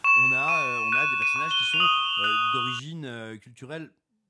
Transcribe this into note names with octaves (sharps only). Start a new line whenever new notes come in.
C#6 E7
C#6 D#7
F#6 D#7
D#7
C#6
G7
F7
D#6 F#7
F#6 F7